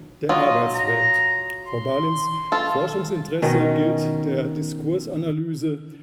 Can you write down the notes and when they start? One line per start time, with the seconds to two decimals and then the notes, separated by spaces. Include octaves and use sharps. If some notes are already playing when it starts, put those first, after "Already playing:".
0.29 F#3 F4 D#5
0.75 A#5
1.66 C6
2.52 F4 A4
3.42 B2 D#3 C#4 D#5